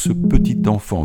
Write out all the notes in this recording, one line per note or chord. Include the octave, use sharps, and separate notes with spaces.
F3
G#3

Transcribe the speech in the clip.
ce petit enfant